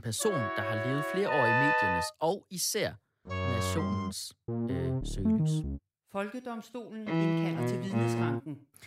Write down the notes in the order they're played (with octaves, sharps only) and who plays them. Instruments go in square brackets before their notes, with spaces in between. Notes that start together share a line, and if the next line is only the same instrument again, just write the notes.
[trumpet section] E4 F#4 C#5
B4 D#5 A5
[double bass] F#2 [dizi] C#5
[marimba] G3 [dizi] C6
[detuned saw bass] A#2
C3
D1
A3
D#3
C#2
[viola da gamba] E3
B2
A#2